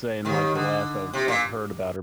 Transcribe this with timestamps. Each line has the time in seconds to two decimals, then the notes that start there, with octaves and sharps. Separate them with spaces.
0.25 D#2 D#3
0.55 D3
1.14 C3
1.28 A#2